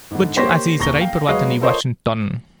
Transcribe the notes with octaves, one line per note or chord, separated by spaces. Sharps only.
G#1 D3
A#3 G4 C5 C#5 A#6 B6
D#1 A#5 C#6 A#6 G7
F5 G5
F#3 G#3 B4 C#5 D#5 F5
F4 A4 A#4 C5 C#5 D#5